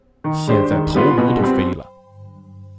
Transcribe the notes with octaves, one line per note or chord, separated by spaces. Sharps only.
D#3
G#3 D4 G4 C5
D#3
G3 B3 F4 B4
B2
G3 C4